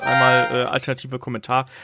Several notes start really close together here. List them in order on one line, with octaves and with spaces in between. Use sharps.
G5 A#5 F5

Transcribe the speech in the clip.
einmal äh, alternative Kommentar,